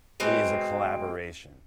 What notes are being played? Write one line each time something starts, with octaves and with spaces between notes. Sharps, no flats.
B2 G#3 C4